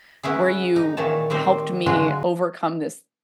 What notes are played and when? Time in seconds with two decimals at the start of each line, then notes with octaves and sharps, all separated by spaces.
0.23 B3 C#4 E4 G#4
0.76 D#4
0.97 A#2 D#3 E3 C#5 A5
1.30 D#3 G3 C4 C5
1.86 D3 F#3 G#3 F4 F#4 G#4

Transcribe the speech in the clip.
where you helped me overcome this